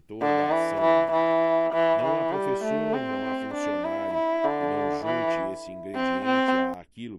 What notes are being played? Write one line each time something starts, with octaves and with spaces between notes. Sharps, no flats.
D3
E3
E3
E3
E3
E3
G3
A3
C4
D4
E4
E4
D3
E3
C4
C4